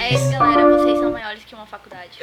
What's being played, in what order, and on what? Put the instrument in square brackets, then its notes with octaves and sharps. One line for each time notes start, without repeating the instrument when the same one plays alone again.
[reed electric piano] C3 C#5
[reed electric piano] D4 [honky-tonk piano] F5 D6
[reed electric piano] D4 F4 D5